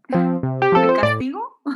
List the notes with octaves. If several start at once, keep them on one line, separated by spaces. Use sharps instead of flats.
F3 C4
C3
G4
F3 C4 A4
C5
A2 D5